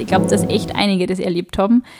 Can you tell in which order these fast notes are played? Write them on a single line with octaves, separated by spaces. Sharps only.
F2 G#2 F#3 E3